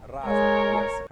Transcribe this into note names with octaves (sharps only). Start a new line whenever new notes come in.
G#3 A#4 C#5